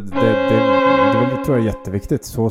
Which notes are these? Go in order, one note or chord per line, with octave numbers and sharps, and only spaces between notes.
C#4 C5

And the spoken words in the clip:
det, det, det väl, tror jag är jätteviktigt. Så